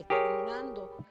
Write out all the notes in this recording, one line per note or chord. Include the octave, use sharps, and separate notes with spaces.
G4 G#4 A#4 C#5